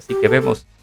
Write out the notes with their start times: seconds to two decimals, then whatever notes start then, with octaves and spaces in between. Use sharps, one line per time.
0.09 G4
0.25 A4
0.41 A4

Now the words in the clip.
Así que vemos